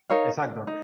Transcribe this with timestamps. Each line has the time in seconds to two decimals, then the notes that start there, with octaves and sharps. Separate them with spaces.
0.10 D#4 A#4 C#5 F5
0.67 D#4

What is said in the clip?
Exacto.